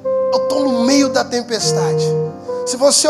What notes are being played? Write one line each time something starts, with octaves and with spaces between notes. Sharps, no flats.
C5
D#3
B4